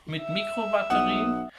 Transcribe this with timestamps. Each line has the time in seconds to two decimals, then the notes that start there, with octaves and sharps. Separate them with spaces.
0.21 E5
0.90 B1 F#5 D#6